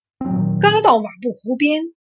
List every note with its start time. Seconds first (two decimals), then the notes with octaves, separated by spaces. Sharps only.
0.21 C4
0.26 F#3
0.31 A#2
0.35 D#3